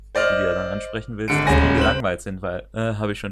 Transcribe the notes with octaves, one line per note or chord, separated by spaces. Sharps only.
C5 D5 D#5 F6
G#1 D3 C#7 D7
D#1 C#3 G#3 C#4 G#5 A#6
C4 B4 F#7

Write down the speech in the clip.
die du ja dann ansprechen willst, dass die gelangweilt sind, weil, äh, habe ich schon